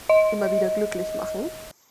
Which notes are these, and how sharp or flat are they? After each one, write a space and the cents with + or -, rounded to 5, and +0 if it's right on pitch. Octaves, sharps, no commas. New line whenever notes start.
D#5 +20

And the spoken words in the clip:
immer wieder glücklich machen.